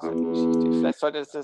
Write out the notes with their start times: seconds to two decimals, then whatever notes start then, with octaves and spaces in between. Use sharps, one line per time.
0.03 E2
0.23 E2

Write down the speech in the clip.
ist halt die Geschichte. Vielleicht sollte es ja.